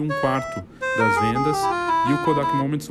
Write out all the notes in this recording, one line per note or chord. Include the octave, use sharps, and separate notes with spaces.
C#5
E5
C5
A#4
G#4
G#4
G4
E4
F4
E4
F4
E4
E4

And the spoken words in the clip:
um quarto das vendas e o Kodak Moments